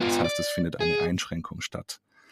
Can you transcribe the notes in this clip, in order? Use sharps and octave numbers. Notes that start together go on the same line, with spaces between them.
B3 F4
D5
G#4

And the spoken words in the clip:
Das heißt, es findet eine Einschränkung statt.